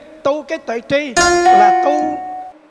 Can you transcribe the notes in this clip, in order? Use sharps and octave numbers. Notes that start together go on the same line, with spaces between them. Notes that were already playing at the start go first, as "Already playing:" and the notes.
F4 F5
F#4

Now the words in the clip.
tu cái tuệ tri là tu